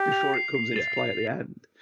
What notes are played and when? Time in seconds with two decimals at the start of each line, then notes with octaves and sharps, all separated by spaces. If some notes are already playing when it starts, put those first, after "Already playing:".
Already playing: G4
0.12 F7
0.34 C7
0.55 C7
0.76 A6
0.97 F7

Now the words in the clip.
before it comes into Yeah. play at the end.